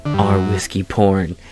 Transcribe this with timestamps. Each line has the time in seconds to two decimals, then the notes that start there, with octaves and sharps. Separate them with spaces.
0.06 D3
0.14 G2
0.22 F#2